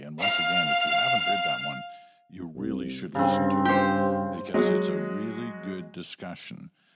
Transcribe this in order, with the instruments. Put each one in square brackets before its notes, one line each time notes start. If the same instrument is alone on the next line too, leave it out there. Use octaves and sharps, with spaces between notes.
[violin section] F5 F6
[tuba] C2
[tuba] G2 [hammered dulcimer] C#3 C4
[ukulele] G4 C5
[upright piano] F#3 G#3